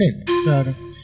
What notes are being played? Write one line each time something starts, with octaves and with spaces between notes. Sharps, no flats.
F4